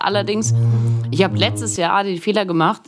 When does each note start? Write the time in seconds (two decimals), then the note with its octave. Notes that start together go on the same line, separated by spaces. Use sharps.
0.12 A#2
0.41 A#2
1.29 G#2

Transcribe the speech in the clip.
Allerdings, ich habe letztes Jahr den Fehler gemacht.